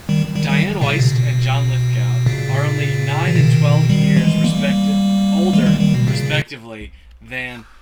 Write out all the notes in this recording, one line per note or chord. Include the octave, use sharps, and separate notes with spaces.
D#3 G3
D#3 G3
D#3 G3
A#2 C#3
B2
A#2 C#3
E3
B2 D#3
D#3 G3
E3 G#3
G3 A#3
E3 G#3
D#3 G3
D#3 G3
B2
A#2 C#3